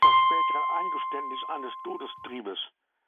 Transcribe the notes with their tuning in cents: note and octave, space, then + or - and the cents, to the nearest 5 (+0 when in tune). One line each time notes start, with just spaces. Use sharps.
C6 +5